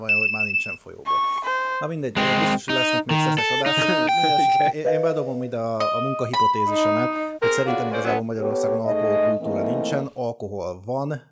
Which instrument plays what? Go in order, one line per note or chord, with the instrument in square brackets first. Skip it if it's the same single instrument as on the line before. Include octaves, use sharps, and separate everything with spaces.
[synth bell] E7
[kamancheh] C#6
C5
[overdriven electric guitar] G#3 C4
D#4
D#3
A4
D#4
G5
[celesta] B4 D#5 F5
[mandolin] D#5
B5
[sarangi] D#4
[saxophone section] C4 G#4 A#4
A2 C#3 D4 F4 F#4
G#3 A#3 C#4 C5 D5
F3 F#3 B3 C#4
[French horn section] B3 G4 A4 C#5
G#2 G#3 A3 D#5
E3 A3 A#3 C4 D#4 D#5